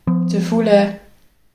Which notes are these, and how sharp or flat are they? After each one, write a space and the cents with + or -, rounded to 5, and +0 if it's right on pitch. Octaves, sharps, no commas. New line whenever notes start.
F3 +0 B3 +40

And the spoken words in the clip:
Te voelen